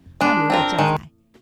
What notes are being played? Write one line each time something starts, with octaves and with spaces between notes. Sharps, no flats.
G#3 D4
C4 F4 A#4
D#3 G#3